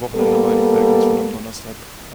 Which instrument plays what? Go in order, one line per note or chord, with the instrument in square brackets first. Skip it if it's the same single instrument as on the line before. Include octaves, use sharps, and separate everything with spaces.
[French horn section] G3 A#3 B3 A4